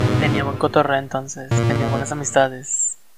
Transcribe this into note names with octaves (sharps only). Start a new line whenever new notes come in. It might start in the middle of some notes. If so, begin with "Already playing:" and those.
Already playing: G#2 B2
A#2